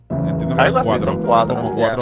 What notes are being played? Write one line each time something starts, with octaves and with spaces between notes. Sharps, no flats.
F#1 E2 C#3 E5
A#4
B4
G#1 F#2 E3 A#3 B4
A#4
F#5
D#3 F#3 G#5